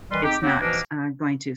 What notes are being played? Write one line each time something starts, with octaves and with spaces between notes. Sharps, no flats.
D#3 E3 G3 B4 C6
G#3 C4 D#4 G4
F#3 A#3 C4 F#4 G4
B2 E3 F3 A#3 D4 D#4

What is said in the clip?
it's not uh, going to.